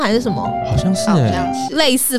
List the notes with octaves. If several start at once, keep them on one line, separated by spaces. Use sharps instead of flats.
C2
A2 G5
B1 F5
B1 E5
A2 D5
A2 E5
F3 F5
C3 F5
G5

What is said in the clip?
还是什么好像是好哎、像是类似？